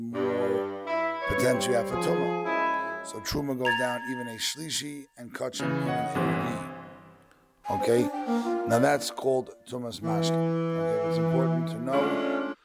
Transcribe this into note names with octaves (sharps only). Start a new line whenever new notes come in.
G2
E4
B4 C#5
G3 C4
F3 G#4
F#2 G#3 C#4 E4
A#5 G#6 A6
C#3 E3
C#5 D#5 F#5
G1 C3 E3 C5
G#5
C5
D4
G5
A#3
F4
D5
E3
G#3 A3 C#4 D4 F4